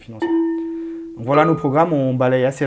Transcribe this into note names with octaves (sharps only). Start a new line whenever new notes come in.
E4
A4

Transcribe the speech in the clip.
financiers? Donc voilà, nos programmes, on balaye assez